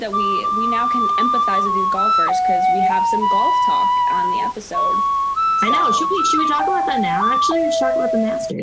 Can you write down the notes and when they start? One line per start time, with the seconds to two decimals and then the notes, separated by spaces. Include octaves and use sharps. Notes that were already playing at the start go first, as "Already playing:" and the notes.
0.13 D6
0.43 D6
1.66 C#6
1.97 E6
2.28 F#5
2.90 A#5
3.20 B5
4.74 C#6
5.36 E6
5.66 D6
5.97 C#6
6.17 E6
6.38 D6
6.59 G5
7.20 D6
7.51 E5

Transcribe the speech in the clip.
that we we now can empathize with these golfers because we have some golf talk on the episode. I know. Should we should we talk about that now? Actually, we should talk about the Masters.